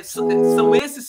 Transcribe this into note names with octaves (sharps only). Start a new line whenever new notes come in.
E3 B3 G#4